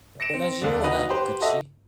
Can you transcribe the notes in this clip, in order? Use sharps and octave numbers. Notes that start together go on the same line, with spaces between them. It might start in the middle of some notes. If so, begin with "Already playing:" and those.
A#6 C#7 D7 E7
C4
D#2 D3
D#4 F#4 B4 D#5
G4 B4 C5
F#4 A4 D#5 E5